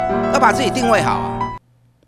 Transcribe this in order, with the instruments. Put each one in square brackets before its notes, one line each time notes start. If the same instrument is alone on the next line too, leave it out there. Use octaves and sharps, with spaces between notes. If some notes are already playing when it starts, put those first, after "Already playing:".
Already playing: [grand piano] A#1 E5 F#5
A#2 G3
E5
A#1 F#5
G5
A#2 G3
A#5
B5